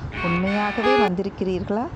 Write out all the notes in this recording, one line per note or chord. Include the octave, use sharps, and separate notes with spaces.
G#2 F#4
G3 F#5
D4 G#4